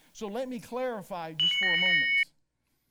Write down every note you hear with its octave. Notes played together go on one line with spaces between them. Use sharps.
F#7
C#7
A#6
C#7
C#7